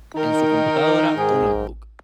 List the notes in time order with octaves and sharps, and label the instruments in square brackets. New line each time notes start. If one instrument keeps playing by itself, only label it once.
[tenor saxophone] D#3 [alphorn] D#4 [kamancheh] A#4 G5
[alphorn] G#2 [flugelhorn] G#4